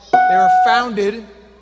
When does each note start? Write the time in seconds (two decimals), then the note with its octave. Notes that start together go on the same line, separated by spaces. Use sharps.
0.13 F#5